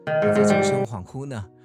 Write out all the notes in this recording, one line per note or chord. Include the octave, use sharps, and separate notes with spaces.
D#3
G#2
G#2
G3